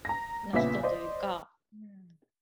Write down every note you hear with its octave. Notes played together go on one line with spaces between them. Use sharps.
A#5 A#6
A#1 A#2 C#3 B3 E5 B6
C5 D5 D#5